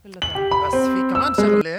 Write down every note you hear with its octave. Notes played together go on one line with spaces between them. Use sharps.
F#7
G4
B5
C4
E6
G#3